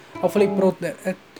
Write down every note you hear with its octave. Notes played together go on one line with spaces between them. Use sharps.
E4
G3 G#4